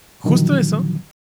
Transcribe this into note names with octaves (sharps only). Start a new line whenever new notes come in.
A#2 D3 D#3 F3 F#3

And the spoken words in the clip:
justo eso